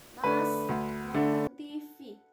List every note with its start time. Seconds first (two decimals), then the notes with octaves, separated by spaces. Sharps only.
0.24 D3 A3 D4 B4
0.69 D2
1.14 D3 A3 D4